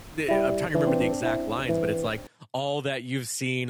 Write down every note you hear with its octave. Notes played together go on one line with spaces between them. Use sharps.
G3 E4
E3 D4
C4
D4
C4 E4
E3